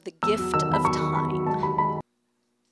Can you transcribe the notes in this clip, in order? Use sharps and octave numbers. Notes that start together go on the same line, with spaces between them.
E2 E6
F#3
D#3 E6
E2 B5
F#3 C#6
D#3
E2 B5
F#3
G#3 A5
D#2 B5
G#3 B5